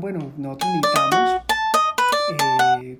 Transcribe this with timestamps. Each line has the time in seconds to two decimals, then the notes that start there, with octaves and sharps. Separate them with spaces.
0.61 G#5
0.83 D5
0.96 D#5
1.12 F#4
1.49 A5
1.74 D#5
1.98 B4
2.12 D5
2.39 A5
2.59 F#5